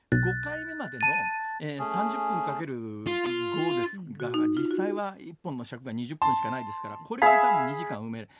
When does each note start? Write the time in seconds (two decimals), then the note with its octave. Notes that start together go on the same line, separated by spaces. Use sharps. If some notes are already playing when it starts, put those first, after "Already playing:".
0.12 B1 F#6 A6
1.01 A5 A6 D#7
1.79 A3 C#4 G#4
3.07 F4
3.26 F4
4.20 F#4
4.34 D#4
4.57 F4
4.71 F#4
6.22 A5 C6
7.22 G#4 E5 F5 B5